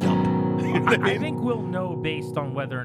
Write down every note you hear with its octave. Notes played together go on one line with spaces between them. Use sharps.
G#2 B2 D#3 F#3 C#4